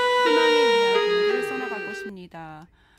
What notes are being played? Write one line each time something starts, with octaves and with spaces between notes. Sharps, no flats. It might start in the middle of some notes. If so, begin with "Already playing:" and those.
Already playing: B4
A#4
G#4
G4